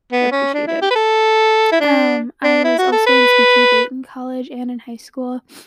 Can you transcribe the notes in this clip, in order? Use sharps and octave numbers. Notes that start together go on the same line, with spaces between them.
B3
C#4
D4
E4
G4
B4
A4
E4
D4
D4
E4
F#4
A4
B4